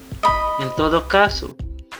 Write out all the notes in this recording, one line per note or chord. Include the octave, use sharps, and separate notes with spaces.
D#5 B5